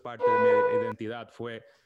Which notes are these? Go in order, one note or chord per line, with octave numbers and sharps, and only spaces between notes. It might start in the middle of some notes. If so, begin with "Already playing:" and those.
B4